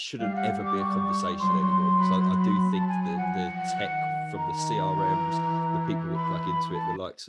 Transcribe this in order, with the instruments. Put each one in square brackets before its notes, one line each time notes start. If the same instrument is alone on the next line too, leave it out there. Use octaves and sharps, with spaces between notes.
[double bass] G3 [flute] F5
[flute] F#5
D6
C#6
[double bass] F#3 [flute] C6
[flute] B5
C6
B5
A5
G#5
G#5
[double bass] F3 [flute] F#5
[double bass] F3
D#3
[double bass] D#3 [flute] A#5
[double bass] E3
[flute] B5
A5